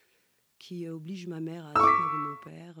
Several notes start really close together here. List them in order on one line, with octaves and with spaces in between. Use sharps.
E6 C#6 D6 B6